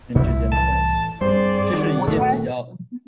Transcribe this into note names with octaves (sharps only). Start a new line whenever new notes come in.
C2 A#2 A3 C4 E4
A2 E3 A5
G2 G3 G#3 C4 G#4 C5 D5
D#3 F#4
A#2 D#3 F#3 A3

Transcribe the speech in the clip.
之间的关系。这是一些比较，